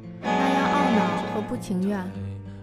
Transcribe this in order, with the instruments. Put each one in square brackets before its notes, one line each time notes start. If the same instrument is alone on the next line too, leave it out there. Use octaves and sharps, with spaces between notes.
[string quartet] F#3 G#3 B3 D4 G#4